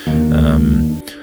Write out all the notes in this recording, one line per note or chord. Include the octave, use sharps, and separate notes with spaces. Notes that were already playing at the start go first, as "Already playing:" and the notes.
D#2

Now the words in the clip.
Um,